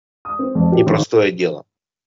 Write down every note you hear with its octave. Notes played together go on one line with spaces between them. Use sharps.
D#6
C4
F2
G4
G#1